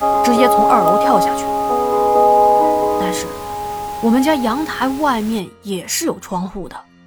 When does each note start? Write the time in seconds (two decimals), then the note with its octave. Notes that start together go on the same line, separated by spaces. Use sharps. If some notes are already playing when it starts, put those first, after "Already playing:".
Already playing: C#4 G#4 D#5
0.14 G#3
0.35 C#4 G#4 D#5
0.58 C#4
0.80 G#4
0.85 D#5
1.03 C#4
1.25 G#4 D#5
1.47 G#3
1.69 B3 G#4 D#5
1.92 G#3
2.14 B3 G#4 D#5
2.37 G#3
2.59 D#4 B4 D#5
2.82 G#3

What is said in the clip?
直接从二楼跳下去。但是。我们家阳台外面也是有窗户的，